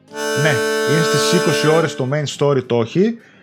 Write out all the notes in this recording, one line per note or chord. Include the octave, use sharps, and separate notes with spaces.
A3 D4